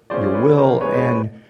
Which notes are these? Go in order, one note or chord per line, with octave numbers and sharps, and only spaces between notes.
F3 G#3 C#4 C5 D5
B4 C#5
A#4 C5
E3 G#3 B3 B4 C#5
C5
B4 C#5